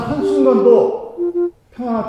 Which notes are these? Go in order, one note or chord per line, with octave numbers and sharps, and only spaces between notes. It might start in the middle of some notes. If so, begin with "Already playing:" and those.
G4
F4
F4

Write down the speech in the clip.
한순간도 평안할